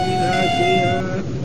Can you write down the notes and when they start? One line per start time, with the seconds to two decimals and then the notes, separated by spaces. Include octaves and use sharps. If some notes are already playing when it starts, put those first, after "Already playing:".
Already playing: F#5
0.33 F5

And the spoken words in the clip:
منها شيئا.